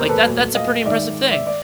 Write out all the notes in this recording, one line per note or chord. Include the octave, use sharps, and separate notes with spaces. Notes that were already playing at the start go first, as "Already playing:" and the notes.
Already playing: E2 B2 G3 A#3 A#4 C5
A4 B4
A#2 F#3 A3
D#5 F5
G#2 D#3 G#3 D5 E5
D5 E5
D5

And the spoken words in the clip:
Like that, that's a pretty impressive thing.